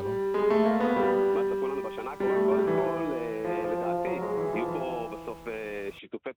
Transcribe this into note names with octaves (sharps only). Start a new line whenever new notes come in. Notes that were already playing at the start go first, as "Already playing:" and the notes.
Already playing: G3
G#3
A3
A#3
B3
G3
G3
A3
G3
E3
F3
F3
F3
F#3
G#3
E3
F3
E3